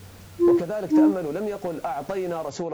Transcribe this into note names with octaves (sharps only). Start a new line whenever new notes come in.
F4
D#4